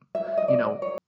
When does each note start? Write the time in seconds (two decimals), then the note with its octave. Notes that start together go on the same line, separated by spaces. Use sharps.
0.15 E5
0.37 D#5
0.48 D5
0.82 C#5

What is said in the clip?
you know,